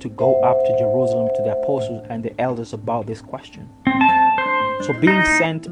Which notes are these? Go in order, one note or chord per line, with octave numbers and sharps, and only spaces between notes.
C5 E5 F#5
C4
A5
C5
D#4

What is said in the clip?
to go up to Jerusalem to the apostles and the elders about this question. So, being sent